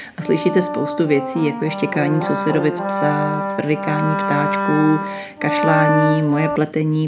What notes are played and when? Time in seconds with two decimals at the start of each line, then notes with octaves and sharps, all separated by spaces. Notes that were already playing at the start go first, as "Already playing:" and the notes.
0.19 D4
1.05 C4
1.34 A#3
1.63 G3
1.92 F3
2.21 G3
2.50 F3
2.78 G3
3.65 G3
5.38 D4
6.24 D4